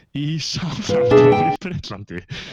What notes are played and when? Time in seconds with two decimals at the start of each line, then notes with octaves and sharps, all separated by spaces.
0.89 F4 B4
1.11 B2 D4 G#4 E5
1.32 G5